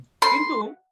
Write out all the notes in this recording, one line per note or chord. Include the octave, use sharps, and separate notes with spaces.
C6